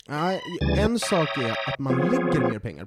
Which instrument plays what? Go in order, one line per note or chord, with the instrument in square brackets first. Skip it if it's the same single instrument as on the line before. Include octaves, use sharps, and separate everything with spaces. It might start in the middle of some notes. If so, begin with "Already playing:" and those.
[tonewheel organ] B5
D2 C#3 E3 G3 G#5 A6
C#5 E5 G5 A#5 D#6
F3 B3 C4 F4 G#4 C#5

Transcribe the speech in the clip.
Nej, en sak är att man lägger mer pengar